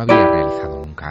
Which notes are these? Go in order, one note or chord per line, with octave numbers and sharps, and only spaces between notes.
E4 G4 B4 D5